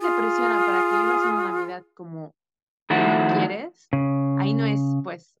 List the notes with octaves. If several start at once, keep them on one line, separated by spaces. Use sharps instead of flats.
F4 G#4
D#3 F3 A3 E4 F#4
C#3